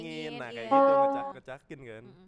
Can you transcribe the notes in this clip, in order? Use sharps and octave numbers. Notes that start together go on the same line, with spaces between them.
C#4